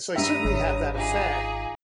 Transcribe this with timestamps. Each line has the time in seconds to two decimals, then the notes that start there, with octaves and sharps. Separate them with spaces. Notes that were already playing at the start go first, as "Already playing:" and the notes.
0.16 G2 E5 A#5 D#6
0.45 G#1 C#5
0.94 D#4 F4 G#4 F5 D6